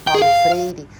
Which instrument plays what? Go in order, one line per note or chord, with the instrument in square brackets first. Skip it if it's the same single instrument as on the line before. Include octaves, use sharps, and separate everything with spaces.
[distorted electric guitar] G5
G#4
F5